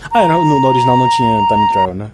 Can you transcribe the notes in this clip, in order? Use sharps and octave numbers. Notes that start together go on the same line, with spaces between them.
A#5